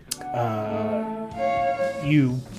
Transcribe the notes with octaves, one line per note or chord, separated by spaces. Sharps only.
F#5
A3
C#5 F5
C#5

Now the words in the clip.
Uh, you